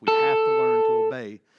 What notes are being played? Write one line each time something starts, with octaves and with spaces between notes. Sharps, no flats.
A4